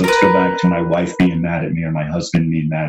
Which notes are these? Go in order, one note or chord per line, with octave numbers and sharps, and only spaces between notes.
A#4 B4